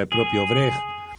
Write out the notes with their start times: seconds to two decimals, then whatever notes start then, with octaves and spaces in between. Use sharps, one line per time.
0.12 G#4